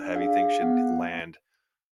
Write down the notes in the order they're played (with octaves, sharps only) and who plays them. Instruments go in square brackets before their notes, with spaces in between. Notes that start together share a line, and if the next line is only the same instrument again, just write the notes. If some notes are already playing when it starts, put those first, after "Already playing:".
Already playing: [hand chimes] D4
G#4 F5
G#4
B3 F#5